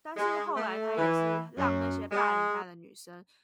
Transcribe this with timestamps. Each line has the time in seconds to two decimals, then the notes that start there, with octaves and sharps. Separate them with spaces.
0.17 G#3
0.55 A3
0.97 E3
1.57 F#2
2.11 G#3